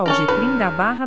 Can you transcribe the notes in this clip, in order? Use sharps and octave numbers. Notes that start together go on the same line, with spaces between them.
D3 C#4 A4 A#4 F6
E2 D3 B4